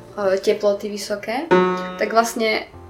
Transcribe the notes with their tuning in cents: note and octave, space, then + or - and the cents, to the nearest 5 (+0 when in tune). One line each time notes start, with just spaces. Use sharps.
F#3 -25